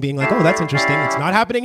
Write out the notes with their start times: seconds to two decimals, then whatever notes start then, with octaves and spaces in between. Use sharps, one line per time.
0.20 A3 E4 G4 F5 A5
0.47 D5 F5
0.74 C#4 E4 G4 D5 F5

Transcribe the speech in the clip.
being like, oh, that's interesting. It's not happening